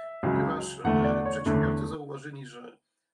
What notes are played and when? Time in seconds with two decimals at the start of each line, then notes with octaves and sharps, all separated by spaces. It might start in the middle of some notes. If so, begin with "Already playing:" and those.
Already playing: E5
0.23 C#2 C#3 F#3
0.84 E2 D3 A3 F#5
1.04 D5
1.25 C#5
1.46 E2 D3 A3